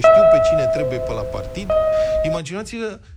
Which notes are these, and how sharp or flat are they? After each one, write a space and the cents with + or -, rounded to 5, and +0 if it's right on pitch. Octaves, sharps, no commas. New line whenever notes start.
E5 -25
C5 -25
D#5 +15